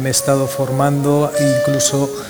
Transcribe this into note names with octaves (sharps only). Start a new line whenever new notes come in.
C#5
C4
A#4
D5
G#4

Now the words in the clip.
me he estado formando incluso